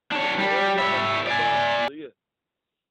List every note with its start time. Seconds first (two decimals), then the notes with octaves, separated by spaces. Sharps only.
0.12 D4 C#5
0.38 G3
0.79 C#5 E5
1.27 D5 G#5